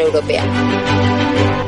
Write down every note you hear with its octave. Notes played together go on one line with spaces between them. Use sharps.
B3
C4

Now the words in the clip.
Europea.